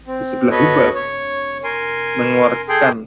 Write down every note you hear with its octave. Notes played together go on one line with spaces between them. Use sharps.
C4
B3 F#4 A4 B4 C#5 D#5
C#5
A#4 G#5 C6
G#4 A4 G5 C6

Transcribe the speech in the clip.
di sebelah Hubal, mengeluarkan